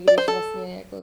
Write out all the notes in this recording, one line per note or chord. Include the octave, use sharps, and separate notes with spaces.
D5
C5
A4